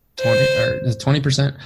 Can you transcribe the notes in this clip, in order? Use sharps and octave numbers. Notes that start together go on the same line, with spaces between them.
C5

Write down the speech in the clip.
twenty or twenty percent.